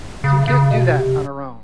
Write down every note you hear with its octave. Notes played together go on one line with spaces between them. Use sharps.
C#3
C#3
B2
C3